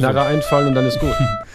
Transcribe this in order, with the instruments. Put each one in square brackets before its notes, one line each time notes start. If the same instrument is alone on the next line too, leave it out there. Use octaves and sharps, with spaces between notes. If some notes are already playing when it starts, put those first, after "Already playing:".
[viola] D5
E5
D5
E5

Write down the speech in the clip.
Knarre einfallen und dann ist gut.